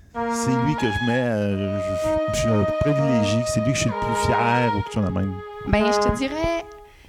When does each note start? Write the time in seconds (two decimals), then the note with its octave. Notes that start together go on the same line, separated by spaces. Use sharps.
0.16 A#3 A#4
0.47 A#4
0.78 G#5
1.57 D#5
2.03 D#4
2.51 D#4
2.98 A#3
3.92 G#3 A#4
4.85 G#4
5.80 G#3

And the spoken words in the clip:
C'est lui que je mets, euh, je, suis un privilégié, c'est lui que je suis le plus fier ou quelque chose de même. Ben, je te dirais,